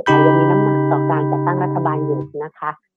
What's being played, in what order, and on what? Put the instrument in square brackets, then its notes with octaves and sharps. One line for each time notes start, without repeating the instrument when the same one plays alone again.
[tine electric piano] C#3 D#4 G4 B5 G6